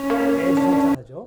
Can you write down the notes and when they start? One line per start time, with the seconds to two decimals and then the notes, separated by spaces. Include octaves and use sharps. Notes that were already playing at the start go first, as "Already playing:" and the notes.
Already playing: C#4
0.10 A#3
0.57 D4
0.72 D4